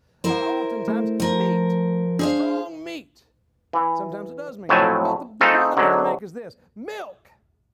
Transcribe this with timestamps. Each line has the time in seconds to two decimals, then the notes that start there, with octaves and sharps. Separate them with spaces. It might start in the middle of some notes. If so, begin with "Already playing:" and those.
0.24 E4 A#4 C5
0.88 A3
1.20 F3 A#4
2.19 D4 G#4 C5 F5
3.73 E3
4.69 F2 A2 F#3 A3 G#5 A5
5.41 A3 C4 D#4 F4 G#4 A4
5.77 G#2 D3 F#3